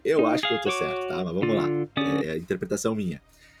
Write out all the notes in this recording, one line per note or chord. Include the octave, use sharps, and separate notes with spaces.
D#4
G#4 F5
F#4 C#5 C#6 D6
D3 F4
D3 C#4 D5 D#6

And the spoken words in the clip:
Eu acho que eu tô certo, tá? Mas vamos lá. É, é interpretação minha.